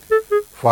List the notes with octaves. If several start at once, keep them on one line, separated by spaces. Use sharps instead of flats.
A4
G#4